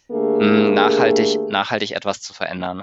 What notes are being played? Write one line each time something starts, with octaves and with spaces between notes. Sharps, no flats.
D3 A3 A#3 G4 G#4